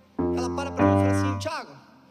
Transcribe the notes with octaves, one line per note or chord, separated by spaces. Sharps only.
F2
G2